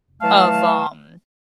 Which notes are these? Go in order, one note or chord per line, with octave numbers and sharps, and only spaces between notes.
E3 F#3 A3 F5 A5